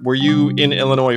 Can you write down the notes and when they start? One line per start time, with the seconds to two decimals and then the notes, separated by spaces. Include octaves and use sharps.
0.21 G3
0.25 C3
0.29 D4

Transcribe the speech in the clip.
were you in Illinois